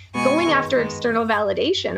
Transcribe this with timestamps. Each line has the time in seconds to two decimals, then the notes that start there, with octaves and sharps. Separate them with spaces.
0.14 B2 G#3 B3 G#5 C#6
0.45 D#3 G#3 B3
0.75 D#3 G#3 B3